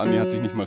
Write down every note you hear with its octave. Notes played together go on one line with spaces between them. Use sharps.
F#3